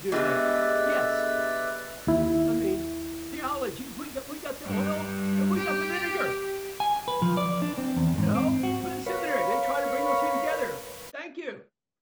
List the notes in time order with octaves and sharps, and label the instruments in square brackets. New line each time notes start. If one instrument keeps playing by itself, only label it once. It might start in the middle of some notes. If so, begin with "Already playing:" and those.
[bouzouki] G#3 A3 [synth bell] B3 D4 G4 [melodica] B4 D5 E5
[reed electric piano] D#2 E4
[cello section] G2
G4
[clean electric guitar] G#5
B4
F3
D5
D4
C4
E2
G#2
C4
F#4
[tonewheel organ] A#4 B4 C#5 F5 B5 C#6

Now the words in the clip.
do that? Yes. I mean, theology, we got, we got the oil and we got the vinegar. You know, but the seminary, they try to bring those two together. Thank you.